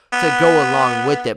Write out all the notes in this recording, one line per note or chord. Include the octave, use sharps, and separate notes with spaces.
B3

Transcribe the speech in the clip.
to go along with it.